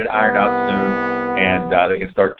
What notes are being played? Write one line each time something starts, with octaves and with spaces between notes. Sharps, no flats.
C2 B3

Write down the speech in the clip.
it ironed out soon, and uh, they can start